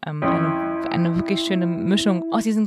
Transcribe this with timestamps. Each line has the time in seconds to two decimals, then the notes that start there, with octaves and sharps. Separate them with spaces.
0.22 F2 C#4 E4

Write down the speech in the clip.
Ähm, eine, eine wirklich schöne Mischung aus diesen